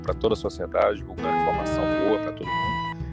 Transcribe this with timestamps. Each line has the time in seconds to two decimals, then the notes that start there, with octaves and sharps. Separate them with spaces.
1.24 G#4
1.62 D#4
2.45 B5